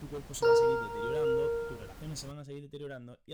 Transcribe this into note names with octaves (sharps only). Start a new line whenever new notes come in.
A#4 F6